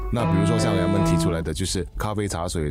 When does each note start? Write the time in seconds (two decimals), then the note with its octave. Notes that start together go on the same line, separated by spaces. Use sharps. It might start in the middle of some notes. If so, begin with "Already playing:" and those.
Already playing: F#4
0.19 E3 E4
0.58 A2
0.96 E3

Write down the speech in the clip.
那比如说像杨们提出来的，就是咖啡、茶水。